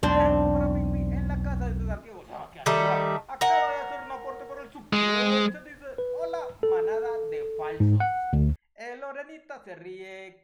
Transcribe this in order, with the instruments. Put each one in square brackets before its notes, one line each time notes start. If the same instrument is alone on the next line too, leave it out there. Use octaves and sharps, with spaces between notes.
[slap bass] B1 E2 [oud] C4 D4
[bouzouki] D#3 G3 A3 A4
A#4 F#5
[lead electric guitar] G#3
[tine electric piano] B4
A4
G#2
F#5
D2